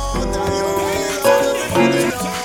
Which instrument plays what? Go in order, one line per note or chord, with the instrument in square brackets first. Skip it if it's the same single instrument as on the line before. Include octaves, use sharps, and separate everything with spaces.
[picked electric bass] E2 G2 F3 [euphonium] G3
[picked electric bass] A#2 [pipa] D4 B4 C#5
[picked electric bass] C#3 [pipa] F3 F#3 [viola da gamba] A#3 E4 F4